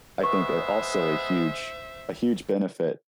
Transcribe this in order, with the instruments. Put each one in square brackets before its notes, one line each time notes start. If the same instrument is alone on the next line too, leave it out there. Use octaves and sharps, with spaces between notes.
[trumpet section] G#3 B3 [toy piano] B4 C#6 [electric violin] C5 E5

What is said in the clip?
I think, also a huge, a huge benefit